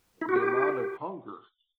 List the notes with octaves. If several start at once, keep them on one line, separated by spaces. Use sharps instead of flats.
E4
F#4
G4